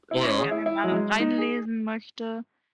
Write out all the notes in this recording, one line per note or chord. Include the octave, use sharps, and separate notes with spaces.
E4
C#4
G#4
E4
E4
F#3
G#3
D#4
G#4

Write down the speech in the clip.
Oh, Wer ja. gerne mal reinlesen möchte,